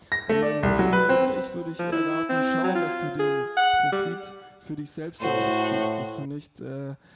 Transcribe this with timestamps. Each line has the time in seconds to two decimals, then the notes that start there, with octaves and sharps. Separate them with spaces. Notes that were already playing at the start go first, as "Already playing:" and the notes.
0.12 A#6
0.29 A3
0.42 D5
0.63 C2
0.79 F#3
0.93 B4
1.09 C4
1.79 F3
1.92 E4
2.29 C4
2.64 F#3
2.75 F4
3.19 G#4
3.57 F#5
3.92 G3
5.20 A2 F#4 C5